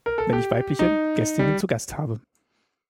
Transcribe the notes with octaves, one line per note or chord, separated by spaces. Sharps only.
A#4
A4
G4
D#4
G3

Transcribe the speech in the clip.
wenn ich weibliche Gästinnen zu Gast habe.